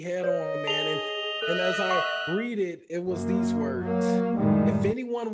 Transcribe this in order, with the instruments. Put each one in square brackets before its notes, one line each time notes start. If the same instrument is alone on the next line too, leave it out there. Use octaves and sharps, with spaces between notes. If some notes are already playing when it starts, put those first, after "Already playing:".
[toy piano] B4 C#5 [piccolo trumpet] D#5
[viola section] G#4 [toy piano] A5 [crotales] F7 G7
[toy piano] A4 [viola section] D#5 E5 [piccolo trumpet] F#6
[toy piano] F#5 C#6
[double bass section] F#2 A#3
F#3 A#3
F#2 A2 D#3 G3 G#3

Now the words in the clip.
head on, man. And and as I read it, it was these words If anyone